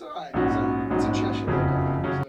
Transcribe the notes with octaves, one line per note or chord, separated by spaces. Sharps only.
A#1 G#2 F#3 C#4 F#4
A#1 G#2 F#3 C#4 F#4
F#1 F2 C#3 F#3 C#4
C#3 F#3 C#4